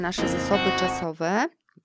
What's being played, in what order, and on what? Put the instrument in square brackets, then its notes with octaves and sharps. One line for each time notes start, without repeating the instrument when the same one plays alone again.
[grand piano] F2 G#2 C#3 [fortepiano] E3 G#3 A#3 [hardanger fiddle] C4
[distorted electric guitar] F#4